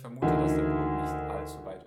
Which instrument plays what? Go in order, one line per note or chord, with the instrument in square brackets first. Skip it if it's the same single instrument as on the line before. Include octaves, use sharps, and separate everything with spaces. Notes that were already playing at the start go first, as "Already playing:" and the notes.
[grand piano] D2 D#3 E3